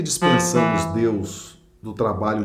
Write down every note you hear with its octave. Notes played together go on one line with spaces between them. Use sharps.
F3
E3